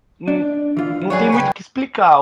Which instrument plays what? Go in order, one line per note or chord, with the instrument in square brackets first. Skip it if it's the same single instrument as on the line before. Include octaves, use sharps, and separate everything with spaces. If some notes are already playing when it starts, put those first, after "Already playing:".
[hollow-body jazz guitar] D4
E3 F4
[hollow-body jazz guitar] F#3 F4 D5 [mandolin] G#4 B4 C#5
[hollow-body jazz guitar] C#2 [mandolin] B4 G5 G#5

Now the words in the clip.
não, não tem muito o que explicar.